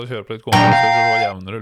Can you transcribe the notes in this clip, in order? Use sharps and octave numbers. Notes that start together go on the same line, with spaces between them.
A#2 F#3 D4 G5 A#5
F5